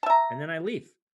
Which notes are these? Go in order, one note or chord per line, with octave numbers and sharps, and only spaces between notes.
E5 A5 A#5